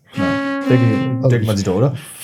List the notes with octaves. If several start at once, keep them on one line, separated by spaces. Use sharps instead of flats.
C#4
C4